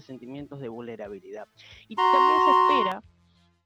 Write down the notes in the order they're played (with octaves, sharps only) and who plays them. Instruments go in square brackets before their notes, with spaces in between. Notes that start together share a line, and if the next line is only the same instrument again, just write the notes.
[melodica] F#4 A#5 C6